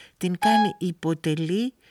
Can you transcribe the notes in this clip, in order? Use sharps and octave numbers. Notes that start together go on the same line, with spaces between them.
G#5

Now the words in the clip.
την κάνει υποτελή